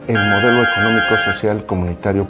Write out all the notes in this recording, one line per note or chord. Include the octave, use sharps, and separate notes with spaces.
F5 G5 G#5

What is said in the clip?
el modelo económico social comunitario